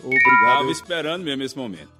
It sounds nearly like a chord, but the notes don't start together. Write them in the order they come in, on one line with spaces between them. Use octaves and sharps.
C#7 A#6 D7 B5 F6